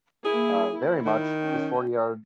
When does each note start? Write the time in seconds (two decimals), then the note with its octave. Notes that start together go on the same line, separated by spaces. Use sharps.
0.25 A#3 E4 G#4
0.73 E4
1.05 D#3
1.43 C#4 G5